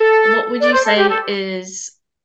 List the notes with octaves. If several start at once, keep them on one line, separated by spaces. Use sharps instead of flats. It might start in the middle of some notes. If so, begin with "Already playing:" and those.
Already playing: A4
D5
C5
A4
G4
A4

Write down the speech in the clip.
what would you say is